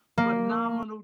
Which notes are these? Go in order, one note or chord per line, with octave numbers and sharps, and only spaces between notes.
A#3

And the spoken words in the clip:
phenomenal